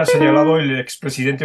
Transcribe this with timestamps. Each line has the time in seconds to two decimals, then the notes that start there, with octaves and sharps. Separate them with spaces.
0.08 B4
0.14 A#4
0.21 D#4